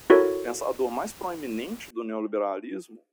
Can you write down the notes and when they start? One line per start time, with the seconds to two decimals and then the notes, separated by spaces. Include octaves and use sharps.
0.10 E4 F#4 A4 A#4 C#5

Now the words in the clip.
o pensador mais proeminente do neoliberalismo.